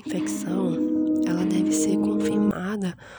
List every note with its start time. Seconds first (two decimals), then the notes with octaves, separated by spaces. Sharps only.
0.06 D#4
0.21 G#3
0.36 D#4
0.50 B3
0.66 D#4
0.80 D#4
0.95 D#4
1.10 B3
1.26 D#4
1.40 G#3
1.55 D#4
1.70 A#4
1.86 G#3
2.00 G#3
2.16 A#4
2.30 G#3